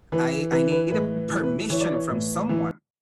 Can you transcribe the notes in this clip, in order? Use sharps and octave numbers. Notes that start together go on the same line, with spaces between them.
E3 B4
E3 B4
B4
A2 B4
E3
B4
E3 C#5
D5
C#5
A2
E3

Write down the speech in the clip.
I I needed permission from someone